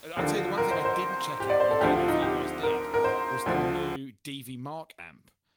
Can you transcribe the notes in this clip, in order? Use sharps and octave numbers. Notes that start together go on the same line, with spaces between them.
D#2 D3 F3
A#4
C5
C5
G4
D5
C5
A4
D2 D3 F3 G4
F4
D#4
G4
A#4
A#4
C5
D2 D3 F3